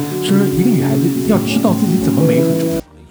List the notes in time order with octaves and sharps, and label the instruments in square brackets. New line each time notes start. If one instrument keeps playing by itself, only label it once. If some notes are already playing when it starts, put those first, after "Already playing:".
Already playing: [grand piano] D3
F#3
C#3
F#3
F#3
C#3
C#3
B1
A2
C#4
A2
F#3
C#4
E3
E4
E4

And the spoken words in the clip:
说一个女孩子要知道自己怎么美很重要。